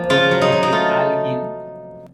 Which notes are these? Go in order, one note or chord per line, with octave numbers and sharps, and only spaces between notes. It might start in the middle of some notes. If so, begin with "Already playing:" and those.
Already playing: F3 A#3
C#3 F4
F#3
D#4
F#3
D#4
A3 F4